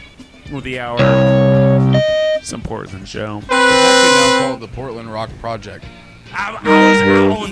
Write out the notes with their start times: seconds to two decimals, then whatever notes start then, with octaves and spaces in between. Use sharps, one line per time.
0.99 C2 C#5
1.94 D#5
3.50 C4 B4
6.63 G3 D#4 A#4
6.97 G2